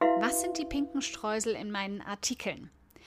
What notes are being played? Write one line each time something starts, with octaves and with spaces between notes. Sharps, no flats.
E4 F#4 B4 E5 F5 C6